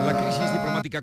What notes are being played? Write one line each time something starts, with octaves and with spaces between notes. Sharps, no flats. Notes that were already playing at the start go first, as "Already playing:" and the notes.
Already playing: C2 C#3 C#4
A#2
G#3
G#3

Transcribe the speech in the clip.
la crisis diplomática